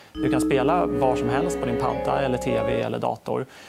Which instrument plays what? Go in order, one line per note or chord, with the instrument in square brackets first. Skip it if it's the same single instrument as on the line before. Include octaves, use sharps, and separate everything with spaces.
[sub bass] B1 [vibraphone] D#4 [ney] A4
[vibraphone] D4 [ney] G#4
[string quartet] C#3 B3
[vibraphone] C5 D5 G#5
[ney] C#4 [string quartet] C#5